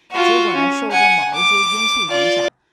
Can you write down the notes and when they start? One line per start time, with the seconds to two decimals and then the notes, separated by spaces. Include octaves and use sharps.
0.11 F4 F#4
0.55 C#4
0.91 F#5 G#5
1.34 D6
2.09 F4 D5